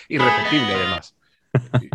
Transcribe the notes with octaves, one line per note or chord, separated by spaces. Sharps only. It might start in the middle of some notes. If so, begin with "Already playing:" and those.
A3 G#4 B5
B3 D#5
F4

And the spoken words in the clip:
Irrepetible, además.